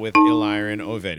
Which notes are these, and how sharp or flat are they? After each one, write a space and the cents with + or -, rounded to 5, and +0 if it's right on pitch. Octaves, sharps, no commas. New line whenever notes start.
D#4 +0 A5 +0